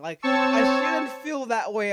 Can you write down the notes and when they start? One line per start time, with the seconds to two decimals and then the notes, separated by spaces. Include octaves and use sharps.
0.22 C4 C#5 A5 C#6 E6